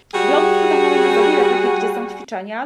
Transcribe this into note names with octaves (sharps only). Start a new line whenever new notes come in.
G3 F#4 G#4